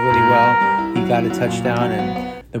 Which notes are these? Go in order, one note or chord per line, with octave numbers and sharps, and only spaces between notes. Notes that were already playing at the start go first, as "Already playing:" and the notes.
Already playing: A#4
A2
G3
B3
G3
E4
F#3
E4
F#3
A#2
F#3
F#3
B3
B3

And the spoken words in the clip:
really well. He got a touchdown, and they're